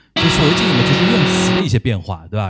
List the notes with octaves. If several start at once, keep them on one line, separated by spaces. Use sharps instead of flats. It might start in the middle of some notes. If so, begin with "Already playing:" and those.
F#3 E4